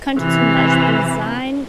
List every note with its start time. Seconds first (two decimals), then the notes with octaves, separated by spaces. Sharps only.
0.15 C3 E3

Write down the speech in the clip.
könnte zum Beispiel sein,